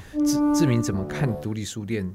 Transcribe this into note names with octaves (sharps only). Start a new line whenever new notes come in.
D4
D2